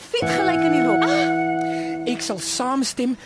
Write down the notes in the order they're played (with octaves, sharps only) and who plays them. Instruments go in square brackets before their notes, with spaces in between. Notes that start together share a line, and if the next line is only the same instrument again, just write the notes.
[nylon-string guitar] E3 [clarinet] F#5